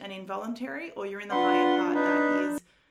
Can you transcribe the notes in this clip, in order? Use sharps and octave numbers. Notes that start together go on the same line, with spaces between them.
D4 F4 B4 F#5 C6
D4 D#4 B4